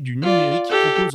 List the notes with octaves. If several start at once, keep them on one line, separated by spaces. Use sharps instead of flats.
F4 D5
G4 A4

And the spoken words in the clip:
du numérique proposent